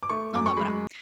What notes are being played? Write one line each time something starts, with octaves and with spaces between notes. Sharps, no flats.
D6
A3 C#6
F#2 D6
C#6
G#3 B5